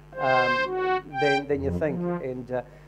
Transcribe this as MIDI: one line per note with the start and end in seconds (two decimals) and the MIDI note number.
0.14 0.64 72
0.65 0.97 66
1.13 1.37 79
1.51 1.76 41
1.85 2.17 53